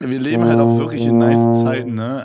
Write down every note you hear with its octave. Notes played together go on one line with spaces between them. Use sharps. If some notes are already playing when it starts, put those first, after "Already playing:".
A#2
A#2